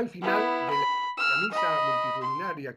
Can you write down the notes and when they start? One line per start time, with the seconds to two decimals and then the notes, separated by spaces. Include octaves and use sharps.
0.22 B3 E4
0.70 B5
1.17 E6 F6
1.51 D#5 B5
2.21 C6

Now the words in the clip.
al final de la, misa multitudinaria